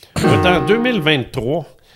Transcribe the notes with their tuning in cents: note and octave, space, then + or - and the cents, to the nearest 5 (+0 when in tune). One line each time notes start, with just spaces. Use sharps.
D#3 -15 F#3 +0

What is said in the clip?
On est en 2023.